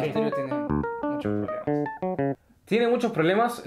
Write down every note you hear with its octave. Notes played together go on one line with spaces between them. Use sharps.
A3
C#5
D4
D2
A#4
D4
G#2
D#5
D3
A5
F#3
C#3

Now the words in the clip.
Misterio tiene muchos problemas. Tiene muchos problemas.